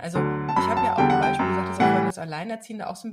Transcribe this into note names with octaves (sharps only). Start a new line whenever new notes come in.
D2 D3 F#3
A5
F#2 F#3 B5
A5
E2 D3 G3 G5
F#5
G5
F#2 F#3
A2 E3 G3 F#5